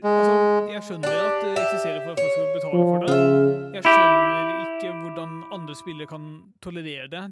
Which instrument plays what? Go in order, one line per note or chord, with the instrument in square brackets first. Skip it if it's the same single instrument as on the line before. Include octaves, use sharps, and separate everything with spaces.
[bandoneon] G#3
[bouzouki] D4 G4
G4 E5
C#5
[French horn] F3
[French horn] C#3 [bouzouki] F4 E5
[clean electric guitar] E4 G4